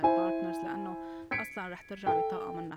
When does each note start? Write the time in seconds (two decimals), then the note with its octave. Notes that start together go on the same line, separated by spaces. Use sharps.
0.02 E4 C5 G#5
1.31 G#6 B6 C#7 D7
2.07 A4 G5